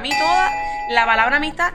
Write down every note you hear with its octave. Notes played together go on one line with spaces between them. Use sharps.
G#5 B6 E7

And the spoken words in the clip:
mí toda, la palabra amistad